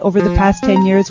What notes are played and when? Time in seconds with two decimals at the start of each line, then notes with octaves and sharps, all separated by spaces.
0.19 F3
0.38 G#5
0.63 C4
0.76 A#5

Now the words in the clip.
over the past 10 years